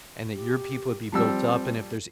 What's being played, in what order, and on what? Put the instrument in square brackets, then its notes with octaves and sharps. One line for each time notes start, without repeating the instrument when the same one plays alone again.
[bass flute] G4
[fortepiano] F3 G3 E6 [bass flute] C4